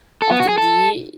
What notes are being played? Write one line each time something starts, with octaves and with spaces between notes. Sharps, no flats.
A4
B3
F#4
G#4
A4